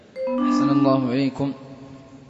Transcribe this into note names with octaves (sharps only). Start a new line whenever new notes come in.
C5
B3
D4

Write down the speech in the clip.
أحسن الله إليكم.